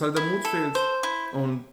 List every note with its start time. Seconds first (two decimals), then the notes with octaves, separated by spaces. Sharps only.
0.16 E4
0.45 A4
0.75 C5
1.03 E4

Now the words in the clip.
halt der Mut fehlt. Und